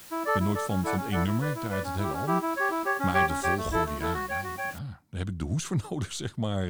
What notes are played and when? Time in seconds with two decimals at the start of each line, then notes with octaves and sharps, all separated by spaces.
0.11 E4
0.25 A4 D5
0.40 E4
0.55 A4 D5
0.69 C#4
0.84 E4 A4 D5 F#5
0.97 C#4
1.12 E4 A4 D5 F#5
1.26 E4
1.41 B4 D5
1.55 E4
1.70 B4 D5
1.84 C#4
1.99 E4 G4
2.13 C#4
2.27 E4 G4
2.42 E4
2.57 G4 C#5
2.71 E4
2.85 G4 C#5
2.99 C#4
3.14 G4 C#5 G5
3.29 C#4
3.43 G4 C#5 G5
3.57 A3
3.72 E4 A4
3.86 A3
4.00 E4 A4
4.14 F#4
4.29 C#5 G5
4.43 F#4
4.58 C#5 G5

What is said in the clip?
Ik ben nooit van, van één nummer, ik draai het hele album. Maar de volgorde, ja, ja, ja, daar heb ik de hoes voor nodig, zeg maar.